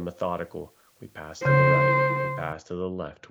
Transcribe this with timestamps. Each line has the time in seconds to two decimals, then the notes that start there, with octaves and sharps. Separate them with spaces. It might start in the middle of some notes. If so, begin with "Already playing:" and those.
1.45 C#3 C5 G6